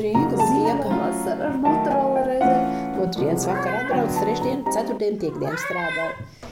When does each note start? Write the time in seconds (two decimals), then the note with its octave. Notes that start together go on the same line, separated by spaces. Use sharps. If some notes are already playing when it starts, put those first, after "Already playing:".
0.15 F2 C#3 F#3 A#3 A#5
0.40 A5
0.65 A#5
0.90 F#3 A3 C#4 F4
1.65 D#3 F#3 A3 A5
1.90 G#5
2.16 G5
2.41 E3 A3 C#4 F4 F#5
3.15 C2 C3 F3 G#3
3.91 D3 F#3 B3 G5
4.16 A5
4.41 A#5
4.66 G3 C4 D#4 A#5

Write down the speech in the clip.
Viņš Ziemā, vasarā ar motorola reizēm. Otradienas vakarā atbrauc, trešdien, ceturtdien, piekdien strādāja.